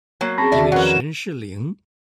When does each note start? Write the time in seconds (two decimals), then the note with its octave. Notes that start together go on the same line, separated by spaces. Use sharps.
0.21 F#3 A#3
0.38 C4 C#4 G#4 A5 B5 C#6 A#6
0.52 E2 D#3 F#4 D5 E5
0.72 F3 F#3 C#4 F#4 A#4 B4 F#5
0.85 F#5 A#5 G#6 E7